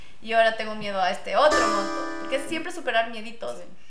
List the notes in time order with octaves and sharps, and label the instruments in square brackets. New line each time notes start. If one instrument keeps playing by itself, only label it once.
[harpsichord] D4 E4 G#4 D5 G5 B5